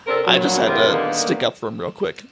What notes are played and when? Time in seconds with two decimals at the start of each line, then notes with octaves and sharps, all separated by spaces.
0.07 C3 C4 D4 A4 A#4
0.26 G2 A#2 F#3
0.66 C3 E3 F4 G4 G#4 A#4
0.89 A#2 D3 D#3 G3 A#3 B3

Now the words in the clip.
I just had to stick up for him real quick.